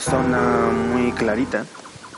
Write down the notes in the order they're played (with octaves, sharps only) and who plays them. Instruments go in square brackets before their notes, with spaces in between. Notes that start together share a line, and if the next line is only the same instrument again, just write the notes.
[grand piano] G1 F2 D#3 B3 [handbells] B4
[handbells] B4
G#4
G4